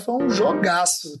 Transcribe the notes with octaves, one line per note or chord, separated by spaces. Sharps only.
F3 A#3
G3 C4
A#4
D#4 G4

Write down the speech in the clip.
foi um jogaço.